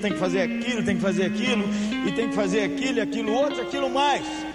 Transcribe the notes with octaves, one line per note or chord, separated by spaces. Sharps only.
D#4
C4
A#3
G#3
G#3
C4
C#4
C#4
C#4
D#4
F4
F4
D#4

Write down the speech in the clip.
tem que fazer aquilo, tem que fazer aquilo, e tem que fazer aquilo, aquilo outro, aquilo mais.